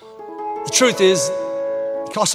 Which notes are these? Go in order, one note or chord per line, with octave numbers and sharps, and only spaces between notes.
A3
G#4
E4
G#4
A3 A4
E5
D5
E4 C#5
B4
A3
C#4 E4
A3
C#4 E4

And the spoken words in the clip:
the truth is, costs